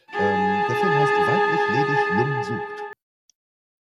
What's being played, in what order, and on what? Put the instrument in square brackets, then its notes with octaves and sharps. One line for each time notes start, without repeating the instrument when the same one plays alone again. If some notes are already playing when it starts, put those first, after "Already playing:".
[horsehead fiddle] G#4 A5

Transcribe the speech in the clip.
Ähm, der Film heißt Weiblich, ledig, jung sucht.